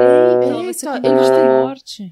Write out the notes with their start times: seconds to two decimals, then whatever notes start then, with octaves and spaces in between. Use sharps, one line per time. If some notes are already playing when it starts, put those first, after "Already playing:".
Already playing: B2
1.04 C3